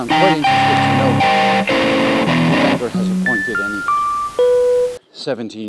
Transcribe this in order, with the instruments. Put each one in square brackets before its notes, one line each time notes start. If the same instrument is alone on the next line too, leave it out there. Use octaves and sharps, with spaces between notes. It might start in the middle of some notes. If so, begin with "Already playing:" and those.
[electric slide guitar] D#4 G5 G#5 A#5
G#2 C#3 G5
G3 A#4 C5 D#5 G5
A3 A#3 C#4 E4 A#4 C5
E2 B2 E3 B3 D4 E4
D#3 G3 B3 C#4 D#4
[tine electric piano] F#3
A6
F6
D6
B4